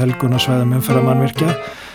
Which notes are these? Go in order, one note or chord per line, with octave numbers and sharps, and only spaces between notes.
F3
F#2 D#3 G4
A3
A#3 G4
C#3 A3 G#4
G#4 D5 E5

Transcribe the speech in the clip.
helgunarsvæðum umferðamannvirkja